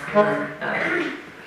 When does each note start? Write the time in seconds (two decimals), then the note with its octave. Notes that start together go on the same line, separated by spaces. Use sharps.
0.15 G#3